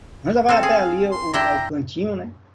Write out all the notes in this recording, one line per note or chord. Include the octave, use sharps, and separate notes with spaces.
C4 A4 F5
G#4
C6
D4 E4 G5 A#5